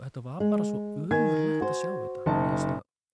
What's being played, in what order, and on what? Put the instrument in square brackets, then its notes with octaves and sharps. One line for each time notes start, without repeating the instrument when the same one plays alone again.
[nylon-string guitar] G#3
[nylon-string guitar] D#3 [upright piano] G#5 G#6
[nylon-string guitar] F#4 C5
[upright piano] F#1 D#4 A5